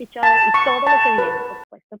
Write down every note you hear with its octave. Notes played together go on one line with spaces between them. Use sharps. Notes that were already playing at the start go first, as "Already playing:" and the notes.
A5
C#6
A5
B4